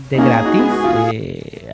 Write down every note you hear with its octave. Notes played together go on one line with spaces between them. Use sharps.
D#4
A#3 C#4 G#4
D#4 F#4
G#3 B3
F#4
F4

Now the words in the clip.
de gratis? Eh,